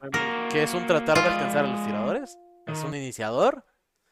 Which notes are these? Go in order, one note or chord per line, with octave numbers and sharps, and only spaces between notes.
A#3 F#4 A#4
G#3 F4 D5
D#3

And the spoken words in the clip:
que es un tratar de alcanzar a los tiradores, es un iniciador.